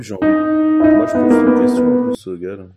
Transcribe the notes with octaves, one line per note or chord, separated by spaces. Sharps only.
D#4
E4
D#4
B3
A#3
B3
B3